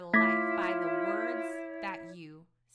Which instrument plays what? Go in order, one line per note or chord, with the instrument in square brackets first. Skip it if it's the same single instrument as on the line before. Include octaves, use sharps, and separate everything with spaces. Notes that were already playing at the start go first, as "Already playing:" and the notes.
[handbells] A3 G#6 A#6 [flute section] E4 C#5 [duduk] F4 [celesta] D6 B6